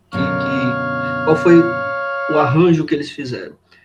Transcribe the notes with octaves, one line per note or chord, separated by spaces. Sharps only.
F#2 B2 D3 C#5 F5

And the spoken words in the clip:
Que, que, qual foi o arranjo que eles fizeram?